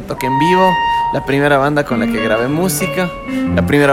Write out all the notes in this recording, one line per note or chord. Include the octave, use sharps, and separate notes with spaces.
A#5
A#3
C#5
D3
C#5
C4
F2